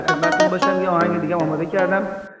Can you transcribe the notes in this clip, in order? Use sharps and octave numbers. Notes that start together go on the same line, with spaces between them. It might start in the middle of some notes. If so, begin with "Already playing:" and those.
Already playing: D#2
F#4 F#5
D#4 D#5
F#5
D#4 D#5
C#4 C#5
G#2
C#3
C#4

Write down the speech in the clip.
خدمتتون باشم. یه آهنگ دیگه آماده کردم.